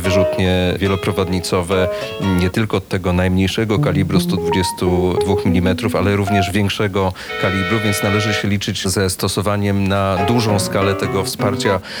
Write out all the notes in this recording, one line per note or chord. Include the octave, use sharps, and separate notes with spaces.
D#4 F#4 A4 B4
C5
G#4 E5
G#3
A4 C#5 E5
A#4 C#5 E5
D3
F3
G#4
A#5
F#4
G#4
B3
F5
A4 B4 D#5 F#5
G#4 A4 C5 D#5 F5 G#5
F2 A#2 F#3
D4 G4 C#5 E5
C3 F#4
C3 B3
A3 B4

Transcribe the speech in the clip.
wyrzutnie wieloprowadnicowe, nie tylko tego najmniejszego kalibru 122 mm, ale również większego kalibru, więc należy się liczyć ze stosowaniem na dużą skalę tego wsparcia